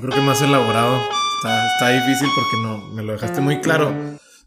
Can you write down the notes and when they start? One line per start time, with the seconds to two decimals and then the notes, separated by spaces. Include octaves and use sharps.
0.11 G#4
1.13 D6
1.47 F#5
2.24 C#6
3.22 F3
3.36 F#4
3.65 C#3
3.88 D3